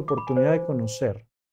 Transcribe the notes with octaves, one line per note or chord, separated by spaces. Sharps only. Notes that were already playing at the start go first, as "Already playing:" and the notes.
D6
B5
G#5
C5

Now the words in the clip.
oportunidad de conocer,